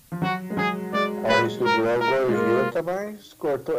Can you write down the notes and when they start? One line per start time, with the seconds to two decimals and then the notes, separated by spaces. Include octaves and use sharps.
0.12 F3
0.22 F#3 F#4
0.50 G#3
0.57 F#3 G#4
0.93 G#3 D5
1.29 G#3 B4
1.65 A#4
2.00 A#4
2.29 G#3
2.35 A#3 F4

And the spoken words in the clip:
Ela recebeu a gorjeta, mas cortou.